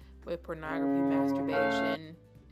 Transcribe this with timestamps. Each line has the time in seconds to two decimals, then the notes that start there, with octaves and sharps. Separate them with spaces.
0.66 C#3
1.52 A3 C#4 F5